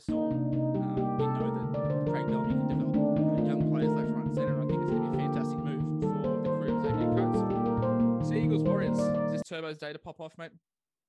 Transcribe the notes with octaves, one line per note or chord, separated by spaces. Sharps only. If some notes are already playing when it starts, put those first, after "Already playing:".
A#3 D#4
C3 D4
C3 D#4
G3 G4
A#3 G4
C3 A4
A3 A#4
D3
D5
D3
C5
F3 A#4
A3 A#4
A#3
D3 C4
D#3 C4
A3 D4
D#3 D#4
A3 F4
D#3
A3 A#4
A#3
D3
C5
D3
F3 A#4
G4
A#3 A4
D3 G4
A#3
D#3
D#3
G3 A4
A#3 C5
D#3 C5
A#3 A#4
A4
A#2 D#4
F4
A#2
G4
G3 A4
G4
A#3
A#4
A#2
C5
A#3
D#3
D#3
G3 C5
A#4
A#3
D5
D#3
D5